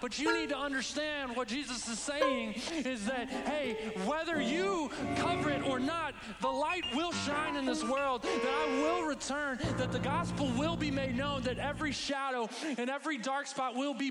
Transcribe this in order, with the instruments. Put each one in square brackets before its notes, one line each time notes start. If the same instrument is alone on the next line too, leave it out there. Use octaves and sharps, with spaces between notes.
[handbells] A4 A#5 F6 G#6
C5 C#5 C6
[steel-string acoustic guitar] B3 C4 G5 A#5
B3 C#4 E4 G4 G#4 C5
G#4 A4
F#3 A3 B3 D4 F4 F#4
[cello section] E2 A2 C#3 D4 F#4 F5
[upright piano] A#5
D#7
F7
G7
G2
C#2
B5
D#4
D6
E7
[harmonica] A#3 C#5
[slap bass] A#1 G#2 F3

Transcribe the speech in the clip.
But you need to understand what Jesus is saying is that, hey, whether you cover it or not, the light will shine in this world, that I will return, that the gospel will be made known, that every shadow and every dark spot will be